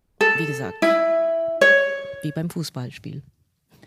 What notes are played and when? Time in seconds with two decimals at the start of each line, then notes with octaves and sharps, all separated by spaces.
0.21 A4
0.82 E4
1.61 C#5